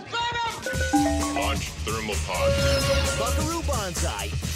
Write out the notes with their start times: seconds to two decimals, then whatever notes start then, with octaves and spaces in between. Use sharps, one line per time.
0.66 C5
0.81 C5
0.93 D4
1.06 E5
1.23 C#6
1.36 F5
2.33 C2 C#5 F6